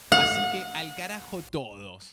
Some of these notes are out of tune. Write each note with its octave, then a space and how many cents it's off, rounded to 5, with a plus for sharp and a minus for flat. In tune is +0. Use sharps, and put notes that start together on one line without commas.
F#5 -35